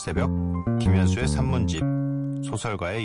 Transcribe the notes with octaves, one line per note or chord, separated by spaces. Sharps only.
F2
A#2
F#2
D2
F2
C#3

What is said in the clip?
새벽 김현수의 산문집 소설가의